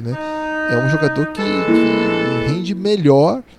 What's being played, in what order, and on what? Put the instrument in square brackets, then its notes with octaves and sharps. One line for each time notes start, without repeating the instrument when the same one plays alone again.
[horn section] D#4
E3 G#3 A4
[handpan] A#3 E4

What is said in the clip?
né? É um jogador que, que rende melhor